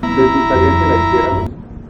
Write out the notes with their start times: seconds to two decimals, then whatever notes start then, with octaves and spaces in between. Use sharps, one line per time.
0.03 D#1 B3 E4 A#5
0.54 D#1 F2
1.32 F#2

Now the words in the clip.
¿Les gustaría que la hiciéramos?